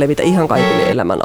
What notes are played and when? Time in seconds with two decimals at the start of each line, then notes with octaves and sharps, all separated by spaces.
0.22 F#4 A#4 G#5
0.54 F#3 A4 A#4 C#5 E5 G5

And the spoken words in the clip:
levitä ihan kaikille elämän